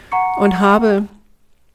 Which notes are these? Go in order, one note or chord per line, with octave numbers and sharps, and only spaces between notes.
F#5 A#5 C#6 C#7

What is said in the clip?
und habe